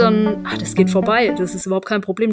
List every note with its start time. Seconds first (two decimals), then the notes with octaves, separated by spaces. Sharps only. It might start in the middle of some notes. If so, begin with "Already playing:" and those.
0.01 F#3
0.26 D4
0.52 A2
0.77 F#3
1.03 A#3
1.28 D4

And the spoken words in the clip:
dann, ach, das geht vorbei. Das ist überhaupt kein Problem.